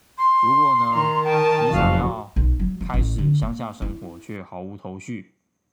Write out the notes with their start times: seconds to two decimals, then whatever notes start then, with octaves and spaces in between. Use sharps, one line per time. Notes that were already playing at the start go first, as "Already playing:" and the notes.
0.17 C6
0.93 D#3 A#5
1.24 A#4 G5 A5 D#6
1.72 F#1 F2 F#4 F5
2.36 B1
2.59 F#3
2.81 F#3
2.94 A1
3.18 D3
3.42 A#3
3.82 E4